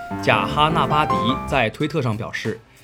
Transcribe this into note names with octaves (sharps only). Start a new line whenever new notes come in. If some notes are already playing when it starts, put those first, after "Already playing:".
Already playing: F5
G2
D3 A3 C4
D2
C3 F3 A3
D2 G5
C3 F3 A3 C6
C2 D6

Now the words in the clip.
贾哈纳巴迪在推特上表示，